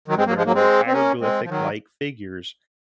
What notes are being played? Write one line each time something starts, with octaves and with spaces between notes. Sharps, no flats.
D#3 F#3
G#3 C4
F#3 A#3
F3 G#3
F#3 A#3
G#3 C4
C4
A#3 C#4
G#3 C4
F3
D#3 F#3